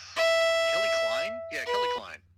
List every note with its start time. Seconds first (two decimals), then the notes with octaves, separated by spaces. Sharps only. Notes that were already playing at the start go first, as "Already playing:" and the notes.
0.16 E5
1.66 B4